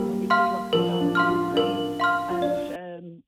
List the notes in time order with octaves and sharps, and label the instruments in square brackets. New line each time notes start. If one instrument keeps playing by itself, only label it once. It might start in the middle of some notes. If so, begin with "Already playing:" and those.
Already playing: [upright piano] G3 A#3 [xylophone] A#4
[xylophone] F5 C6 F6
[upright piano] F3 [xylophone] A#4
[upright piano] D4
[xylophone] F5 C6 F6
[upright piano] F4
D4
[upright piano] F4 [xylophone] A#4
[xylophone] F5 C6 F6
[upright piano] F4
[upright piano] D4 [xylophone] D5